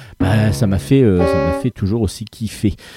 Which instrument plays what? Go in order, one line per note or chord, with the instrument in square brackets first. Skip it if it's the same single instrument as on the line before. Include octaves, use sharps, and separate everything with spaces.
[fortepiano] C#2
[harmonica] C#4 [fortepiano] G4 D5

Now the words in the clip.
bah, ça m'a fait, euh, ça m'a fait toujours aussi kiffer